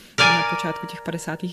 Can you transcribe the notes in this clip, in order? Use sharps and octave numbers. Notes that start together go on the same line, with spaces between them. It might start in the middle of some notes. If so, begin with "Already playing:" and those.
A#4 D5 F5 G#5